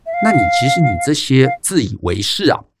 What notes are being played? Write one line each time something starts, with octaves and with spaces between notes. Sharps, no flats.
E5
F5
F5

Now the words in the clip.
那你其实你这些自以为是啊，